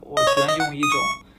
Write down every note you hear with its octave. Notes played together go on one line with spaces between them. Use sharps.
D#5
C#5
C#5
D#5
F#5
D#6
C#6